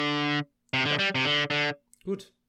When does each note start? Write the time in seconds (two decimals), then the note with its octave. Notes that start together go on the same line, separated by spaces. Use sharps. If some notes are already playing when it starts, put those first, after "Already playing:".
Already playing: D3
0.74 C3
0.85 D3
0.99 G3
1.15 C3
1.25 D3
1.50 D3